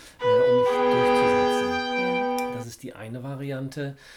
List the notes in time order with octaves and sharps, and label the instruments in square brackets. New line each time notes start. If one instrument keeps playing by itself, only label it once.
[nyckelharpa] B4 B5
[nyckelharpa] B3 G#4 [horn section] G5
[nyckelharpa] B3